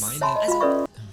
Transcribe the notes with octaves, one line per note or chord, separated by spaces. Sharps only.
E6
C#5 E5 G#5 A5 B5 C6
D#5
F4 F5 B5
C#4 A4 B4 D5 E5 C#6